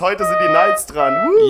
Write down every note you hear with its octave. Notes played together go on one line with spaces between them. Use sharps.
D#5
E5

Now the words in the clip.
Heute sind die Knights dran. Woo.